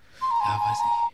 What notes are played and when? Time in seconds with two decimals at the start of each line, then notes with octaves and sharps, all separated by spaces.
0.22 C6
0.31 A#5
0.40 G#5
0.60 G#5
0.80 A#5